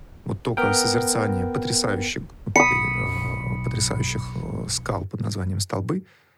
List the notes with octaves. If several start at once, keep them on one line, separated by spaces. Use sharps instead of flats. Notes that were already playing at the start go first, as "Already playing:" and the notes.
B3 A#4 G5
B1 B5 D#6 C#7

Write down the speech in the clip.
вот только созерцания потрясающих, вот этой, э, потрясающих э, скал под названием столбы,